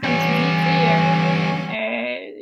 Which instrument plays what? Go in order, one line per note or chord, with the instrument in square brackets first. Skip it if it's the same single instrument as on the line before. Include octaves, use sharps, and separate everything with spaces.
[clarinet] E3 [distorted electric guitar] G3 B3 [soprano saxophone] C#4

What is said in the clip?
comme tu dis, sais, euh,